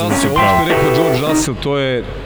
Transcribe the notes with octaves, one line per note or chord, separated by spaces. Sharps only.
B1 C3 C#4
E5 G5 C6
E4 F#4 G4 A4 B4 E5
C3 D#4